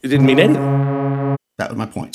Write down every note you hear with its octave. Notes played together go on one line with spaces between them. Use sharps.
C#3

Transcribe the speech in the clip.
It didn't mean anything. that was my point.